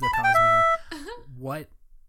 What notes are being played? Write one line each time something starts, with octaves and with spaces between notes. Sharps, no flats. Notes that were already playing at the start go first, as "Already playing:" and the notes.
B5
A5
G5
E5